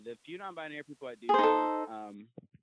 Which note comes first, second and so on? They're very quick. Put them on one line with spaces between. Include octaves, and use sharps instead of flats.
G#4 C5 D#4 A4